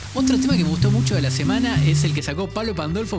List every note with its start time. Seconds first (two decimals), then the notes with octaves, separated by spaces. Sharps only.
0.19 C4
0.51 F3
0.81 C3
1.13 C3
1.45 C4
1.76 D3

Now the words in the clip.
Otro tema que me gustó mucho de la semana es el que sacó Pablo Pandolfo